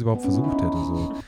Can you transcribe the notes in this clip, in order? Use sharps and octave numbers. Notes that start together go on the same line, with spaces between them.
B3
C#4
E4
D#4
C#4